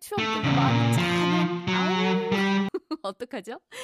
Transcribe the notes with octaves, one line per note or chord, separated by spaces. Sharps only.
A3
E2 C#3
A#2
F3
F#3
G3